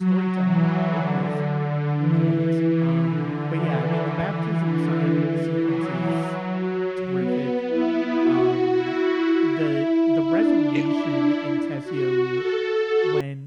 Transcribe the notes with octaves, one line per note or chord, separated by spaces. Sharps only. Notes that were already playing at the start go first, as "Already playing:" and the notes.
Already playing: F#3
E3
D3
E3
E3
D3
E3
D3
E3
F#3
F#3
B3
E4
F#4
E4
D4
E4
F#4
A4
F#4